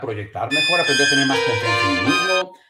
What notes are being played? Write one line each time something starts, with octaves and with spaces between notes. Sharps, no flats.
A6 D#7
G6 G#6
A#4 B4
F4 D5
D#6 G6